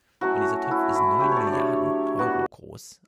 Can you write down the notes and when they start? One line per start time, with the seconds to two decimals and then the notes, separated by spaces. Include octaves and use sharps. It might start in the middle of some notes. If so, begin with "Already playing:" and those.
0.21 F#3 A3 C#4 E4 F#4
0.71 E4
0.95 E4
1.20 D3 F#3 A3 G4
1.32 C#5 D5
1.47 D5
1.53 C#5
2.19 E3 G3 B3 D4 F#4